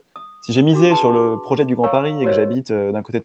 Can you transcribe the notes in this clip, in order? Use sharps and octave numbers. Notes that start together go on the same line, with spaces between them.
D#6
D4 F#4 D6
G#4 B4 G#5 A5 C6
C6 D6
C#5 F5 A#5 C#6 E6
F#4 G4 A#4 C5 C#5 D#5